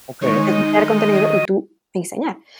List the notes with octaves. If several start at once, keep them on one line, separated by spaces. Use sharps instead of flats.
D#3 G#3 D#4 C#5
D#5
D#3 F#3 D#5